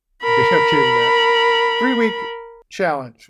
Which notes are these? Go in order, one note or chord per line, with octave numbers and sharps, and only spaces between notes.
A#4 B5